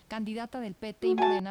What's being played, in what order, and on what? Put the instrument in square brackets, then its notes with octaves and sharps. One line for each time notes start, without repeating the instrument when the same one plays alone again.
[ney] F#4
[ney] F#4 [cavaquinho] G#5 A5